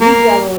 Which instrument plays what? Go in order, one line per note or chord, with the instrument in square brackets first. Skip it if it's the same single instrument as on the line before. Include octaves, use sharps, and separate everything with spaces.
[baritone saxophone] A#3